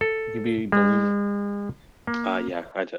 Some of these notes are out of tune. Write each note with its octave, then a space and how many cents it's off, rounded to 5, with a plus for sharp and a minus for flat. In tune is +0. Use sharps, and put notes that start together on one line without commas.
A4 +5
G#3 -40
A#3 +20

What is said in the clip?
you could be bulimic uh, yeah, I'd